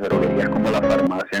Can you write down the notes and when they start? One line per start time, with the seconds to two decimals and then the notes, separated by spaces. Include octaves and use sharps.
0.11 C#2 C#3 E3 G#3 C4 C5
0.83 C#4 C#5